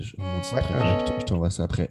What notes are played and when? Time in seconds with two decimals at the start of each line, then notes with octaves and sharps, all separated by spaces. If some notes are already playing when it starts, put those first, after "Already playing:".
0.21 C#4
0.79 B3 A4 D#5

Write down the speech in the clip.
mon titre Ouais, préféré, je- je te- je t'envoie ça après.